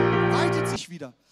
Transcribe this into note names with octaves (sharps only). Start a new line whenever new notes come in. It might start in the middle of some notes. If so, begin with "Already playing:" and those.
Already playing: A#1 A#2 F3 G4 A#4
G4